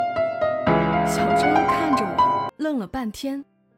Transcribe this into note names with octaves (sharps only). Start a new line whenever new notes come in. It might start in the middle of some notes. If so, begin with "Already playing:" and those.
Already playing: F5
E5
D#5
C#2 C#3 E3 G#3 E5
F5
F5
F5
F#5
G5
C6
C6
B5